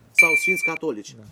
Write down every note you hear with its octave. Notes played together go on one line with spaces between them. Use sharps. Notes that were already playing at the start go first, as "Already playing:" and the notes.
D7